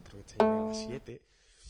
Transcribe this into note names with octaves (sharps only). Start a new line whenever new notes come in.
A3